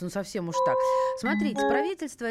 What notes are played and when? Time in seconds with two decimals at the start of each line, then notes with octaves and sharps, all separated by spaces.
0.54 C5 B5
1.26 G#3
1.56 C#4 G#4 G#5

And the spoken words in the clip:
ну совсем уж так. Смотрите, правительство